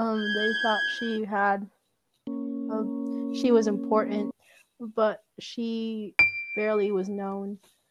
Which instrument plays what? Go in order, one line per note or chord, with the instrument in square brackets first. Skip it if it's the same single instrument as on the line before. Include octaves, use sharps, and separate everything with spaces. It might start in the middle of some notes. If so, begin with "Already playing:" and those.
[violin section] G6 G#6
[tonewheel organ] A#3 C#4
[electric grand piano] D7